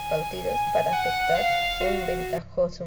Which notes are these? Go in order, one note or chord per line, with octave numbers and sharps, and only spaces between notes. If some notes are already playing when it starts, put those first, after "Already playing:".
Already playing: G#5
G#5
F#5
F5
F#4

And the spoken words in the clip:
partidos para afectar un ventajoso